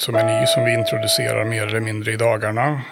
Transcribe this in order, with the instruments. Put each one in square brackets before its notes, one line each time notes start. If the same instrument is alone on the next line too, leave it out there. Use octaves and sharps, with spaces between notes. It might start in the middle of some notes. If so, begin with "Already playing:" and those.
[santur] D5 E5 G#5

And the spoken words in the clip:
som är ny som vi introducerar mer eller mindre i dagarna.